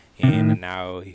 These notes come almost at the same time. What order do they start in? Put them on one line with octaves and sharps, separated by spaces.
C3 D#3 A2